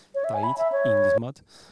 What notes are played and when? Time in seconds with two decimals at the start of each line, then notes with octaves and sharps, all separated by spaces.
0.15 C#5
0.24 E5
0.34 G#5
0.43 B5
0.58 E5
0.72 C#5